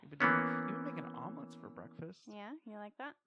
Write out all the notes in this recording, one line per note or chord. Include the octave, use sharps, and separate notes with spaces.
E3 A#3 B3 C#4